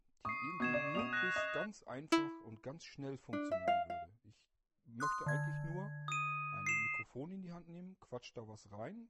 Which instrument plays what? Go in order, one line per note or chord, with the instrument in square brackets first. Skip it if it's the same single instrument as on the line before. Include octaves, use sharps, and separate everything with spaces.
[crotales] C#6 C7 [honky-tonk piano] D#6
[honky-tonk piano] B2 [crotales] C#6 G#6 E7
[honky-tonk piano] D5
[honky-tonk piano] B2 D#6 D#7 [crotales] F7
[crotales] F#6 A#6
[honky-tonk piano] D#5
[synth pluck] E4
[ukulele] D4
E5
F5
F5
[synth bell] C6 D#6 F#6
D3 G#6
[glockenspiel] D#6 D#7
C7 E7